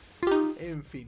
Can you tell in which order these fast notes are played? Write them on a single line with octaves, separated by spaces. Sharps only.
F4 G4 D#4